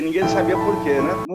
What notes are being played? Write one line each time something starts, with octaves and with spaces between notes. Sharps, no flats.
B1 A2 E3 A3 G5
B5
A5
A2 E3 A3 C#6